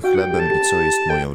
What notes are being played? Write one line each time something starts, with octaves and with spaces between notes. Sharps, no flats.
F#4 G5
F#5
F#4 G5
G4
A4 A5
G4
G4
A4 G5